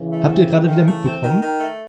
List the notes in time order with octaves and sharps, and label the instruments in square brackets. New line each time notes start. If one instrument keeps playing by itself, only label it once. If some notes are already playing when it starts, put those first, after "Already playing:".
Already playing: [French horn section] C#3 E3
[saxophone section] A3
C4
D#3
D#3
A3
C4
D#3
D#3
A3